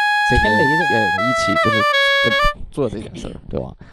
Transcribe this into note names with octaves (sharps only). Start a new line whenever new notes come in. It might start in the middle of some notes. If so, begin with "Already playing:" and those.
Already playing: G#5
A5
G#5
E5
E5
D5
C#5
D5
C#5
C#5
D5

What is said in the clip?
这个也一起就是跟做这件事儿，对吧？